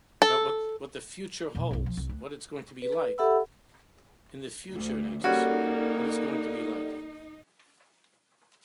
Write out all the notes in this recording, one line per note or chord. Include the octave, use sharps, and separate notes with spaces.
A4
F2 B2
B1 F#2
F3
C2
D2
B4
G4 A4 E5 F#5 B5 E6
D2
G3 A#3 C#4 D#4 F#4 A4 D5